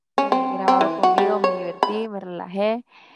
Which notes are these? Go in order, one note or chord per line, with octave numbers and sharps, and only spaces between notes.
C#4
C4
C4
E3
F#4
G3
C#5
B5